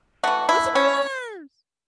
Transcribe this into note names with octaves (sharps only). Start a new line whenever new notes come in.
E3 A3 F#4
E4
C#4